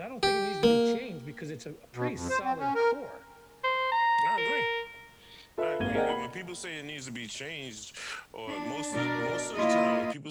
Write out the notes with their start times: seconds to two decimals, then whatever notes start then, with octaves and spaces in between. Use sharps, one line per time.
0.23 G4
0.63 A#3
1.95 B2
2.13 F2
2.29 C5
2.43 C4
2.58 C#4
2.75 A#4
3.64 C5
3.92 A#5
4.38 A#4
5.57 F4 A4 B4 E5
5.80 G#1 A#3 G#6 D#7 G7
5.94 G#4 A#4 D5 D#5 F#5 G5
6.09 A#3 B5 F#7
8.49 D4
8.93 B2 D4 A#4 D5
9.55 A#3 E4 F4 D#5